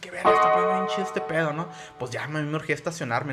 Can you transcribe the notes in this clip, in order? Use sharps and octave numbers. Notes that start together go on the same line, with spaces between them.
A4 D#5 F#5 C6 C#6